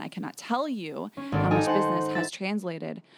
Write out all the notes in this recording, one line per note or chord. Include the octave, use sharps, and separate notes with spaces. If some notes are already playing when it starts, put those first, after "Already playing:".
C#4
G#1 A4 D5
D#4 G4 A4 D#5 G#5
C5 F#5 A5
E4 A6 B6 E7